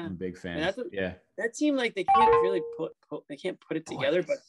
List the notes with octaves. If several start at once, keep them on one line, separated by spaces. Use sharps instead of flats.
G5
C#6
A5
A#4
C6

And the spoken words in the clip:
I'm a big fan. And that's a- yeah. That team, like, they can't really put, put they can't put it together, they but